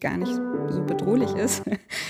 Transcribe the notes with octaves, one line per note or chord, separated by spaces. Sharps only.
B3
D3
G4
G2